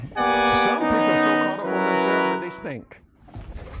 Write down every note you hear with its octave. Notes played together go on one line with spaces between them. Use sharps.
A#3 B3 G4 D5 F#5 G#5
D#3 B3 C#4 D#4
F#3 C#4 E4 A#4 B4